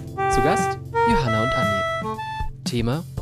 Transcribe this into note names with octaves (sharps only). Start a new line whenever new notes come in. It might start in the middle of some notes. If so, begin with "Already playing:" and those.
G4
A#4
E5
A3
A5